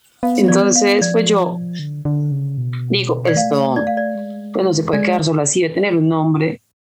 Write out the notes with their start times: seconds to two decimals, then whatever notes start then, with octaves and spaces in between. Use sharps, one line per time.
0.23 B3 F5
0.48 D5
0.76 F5
1.01 F3 D5
1.79 D3
2.05 D3
2.31 C#3
2.58 B2
3.28 D5
3.36 A3 F5
3.76 D5
3.87 F5
3.97 D5
4.15 G#3
4.93 G#3 D5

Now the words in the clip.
Entonces, pues yo digo, esto pues no se puede quedar solo así, debe tener un nombre,